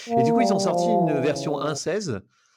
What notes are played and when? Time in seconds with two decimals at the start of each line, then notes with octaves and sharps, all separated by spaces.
0.09 A#3
0.40 G3
0.70 F3
1.01 E3
1.30 C#3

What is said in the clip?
Et du coup, ils ont sorti une version 1.16,